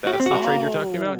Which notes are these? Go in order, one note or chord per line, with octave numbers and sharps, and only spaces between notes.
F#4
G4
C4
F#4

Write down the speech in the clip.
That's the trade you're talking about.